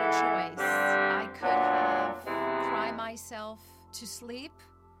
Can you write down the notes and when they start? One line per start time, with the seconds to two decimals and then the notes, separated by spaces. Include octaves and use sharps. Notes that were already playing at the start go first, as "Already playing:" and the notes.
Already playing: E3 G#3 B3 E4 A4
0.56 G2 D3 G3 C4
1.40 A#2 F#3 B3 D4
2.25 C3 E3 G#3 B3